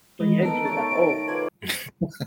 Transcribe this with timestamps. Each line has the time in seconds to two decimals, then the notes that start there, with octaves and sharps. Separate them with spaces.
0.20 D#3 E3 G#3 D#5
0.42 B3 D#4 A4 A#4 D7
0.65 D#3 A3 C#5 A6
0.91 D#3
1.28 F4 B4 C5 G#5 D6 G#6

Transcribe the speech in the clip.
Three inches, that's all.